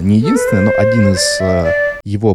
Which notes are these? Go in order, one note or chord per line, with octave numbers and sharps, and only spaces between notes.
A4
B4
C5
C5
D5
E5
D5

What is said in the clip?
не единственное, но один из э, его